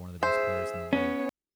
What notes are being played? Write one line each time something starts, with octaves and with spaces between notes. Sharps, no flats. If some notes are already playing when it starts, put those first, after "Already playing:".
G#4 C5 E5
B3 C#4 C#5